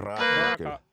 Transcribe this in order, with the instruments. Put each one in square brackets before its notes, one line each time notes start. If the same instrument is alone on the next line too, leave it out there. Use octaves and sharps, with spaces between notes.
[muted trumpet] A#3 [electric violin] B4